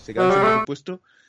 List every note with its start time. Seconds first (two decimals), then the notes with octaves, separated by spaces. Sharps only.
0.18 F#3
0.30 G3
0.43 A3